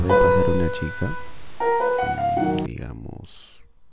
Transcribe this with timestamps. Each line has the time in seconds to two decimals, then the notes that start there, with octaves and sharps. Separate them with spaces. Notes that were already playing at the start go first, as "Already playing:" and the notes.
Already playing: F#2 C#3
0.09 B4
1.60 A#4
1.80 B4
1.98 F#5
2.18 F5
2.36 F#2 D#3 F#5